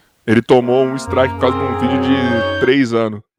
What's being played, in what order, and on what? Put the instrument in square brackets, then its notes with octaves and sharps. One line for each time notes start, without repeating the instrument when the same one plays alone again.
[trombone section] C3 A#3
[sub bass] F#2 [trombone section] A#3
[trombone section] G#2 G#4 [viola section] C4 A#4
[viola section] F#3 [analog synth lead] C4
[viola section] D#4 C#5 [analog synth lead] G6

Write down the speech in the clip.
Ele tomou um strike por causa de um vídeo de 3 anos.